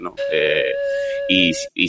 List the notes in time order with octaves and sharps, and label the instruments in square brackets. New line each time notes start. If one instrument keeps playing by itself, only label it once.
[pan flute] C#5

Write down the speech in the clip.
¿no? Eh, y, y